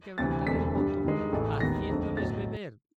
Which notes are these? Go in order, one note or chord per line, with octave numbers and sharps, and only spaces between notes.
D2 C3 E3 A6
E1 D2 C3 E3 A3 B6
G2 D3 G3
G2 D#3 G#3
A1 A2 E3 A3
D#2 D#3 G#3 B3 A#6
F2 D3 F3 A3
B1 A2 F#3 A6